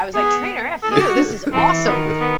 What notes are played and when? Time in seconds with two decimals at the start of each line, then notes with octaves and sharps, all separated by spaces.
0.14 B3 G#4
0.83 A4
0.91 G#4
1.00 G4
1.09 F#4
1.53 E3 C4
1.86 D#3 B3
2.20 B3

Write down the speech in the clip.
I was like trainer FU. This is awesome.